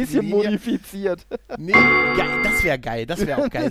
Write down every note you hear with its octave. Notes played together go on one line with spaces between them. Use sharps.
D2 B3 C#6 C7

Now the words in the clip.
bisschen modifiziert. Nee, geil, das wäre geil, das wäre auch geil.